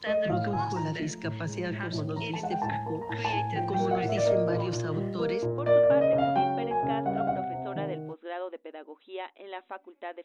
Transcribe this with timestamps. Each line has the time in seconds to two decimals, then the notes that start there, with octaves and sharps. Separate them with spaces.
0.06 A3 D#5
0.29 A2 F5
0.53 A2 G#5
0.76 F3 A#5
0.99 A3
1.23 A2
1.47 G#3
1.69 A2
1.92 A2
2.16 E3 A#5
2.33 A5
2.39 G#3 F#5
2.51 G5
2.62 A2 A5
2.69 G#5
2.86 A#3 A5
3.01 A#5
3.09 A2 A5
3.25 A5
3.32 A2 G#5
3.56 F3 G5
3.74 G5
3.79 A#3
3.91 F#5
4.02 A2
4.09 E5
4.17 D5
4.25 A#3 D#5
4.49 A#2
4.73 A#2
4.95 G3
5.19 A#3
5.42 A#2
5.66 A#3 D5
5.83 D5
5.89 C#3
6.01 D#5
6.13 C#3
6.18 F5
6.36 F#3 G5
6.59 A#3
6.71 G#5
6.83 C#3
7.05 G3 F#5
7.16 F5
7.27 C3 F#5
7.52 C3
7.76 D#3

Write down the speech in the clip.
produjo la discapacidad, como nos dice Foucault, como nos dicen varios autores. Por su parte, Judith Pérez Castro, profesora del posgrado de Pedagogía en la Facultad de